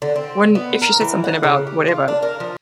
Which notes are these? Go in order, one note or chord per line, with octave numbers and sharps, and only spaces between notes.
D3
C4
B3
A#4
E3
F#5
C#3
G4
F4
D4
A#4
F3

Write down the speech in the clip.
when if she said something about whatever